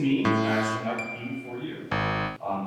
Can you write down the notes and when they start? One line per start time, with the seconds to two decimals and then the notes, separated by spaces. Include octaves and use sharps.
0.25 A2
0.99 D7
1.91 G#1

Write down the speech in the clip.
me as it might be for you. Um,